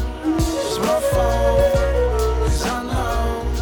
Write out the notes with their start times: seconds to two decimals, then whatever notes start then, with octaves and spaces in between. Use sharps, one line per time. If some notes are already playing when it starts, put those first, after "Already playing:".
0.23 D#4
0.33 E4
0.44 E4
0.55 C#5
0.65 G#4
0.70 A4
0.85 D#5
1.01 C#5
1.79 C#5
1.94 B4
2.10 A4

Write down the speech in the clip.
it's my fault, cause I know